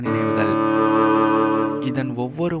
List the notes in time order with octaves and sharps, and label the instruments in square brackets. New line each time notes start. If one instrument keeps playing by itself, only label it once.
[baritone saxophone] A2 [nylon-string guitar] D3